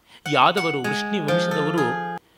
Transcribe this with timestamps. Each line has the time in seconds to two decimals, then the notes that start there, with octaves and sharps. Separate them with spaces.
0.26 F#5
0.57 F#5
0.84 G#3
1.28 F3
1.51 A4
1.78 G#4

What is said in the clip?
ಯಾದವರು ವೃಷ್ಣಿ ವಂಶದವರು